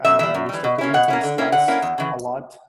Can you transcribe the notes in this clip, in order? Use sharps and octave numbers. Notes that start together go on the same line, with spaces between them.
F#2 E5
E3 G3 E5
F#2
E3 G3
B2
A#3 C#4 E4
B2 F#5
A#3 C#4 E4
D3
A#3 C#4 E4
D3 F#5
A#3 C#4 E4
E2
C#3 E3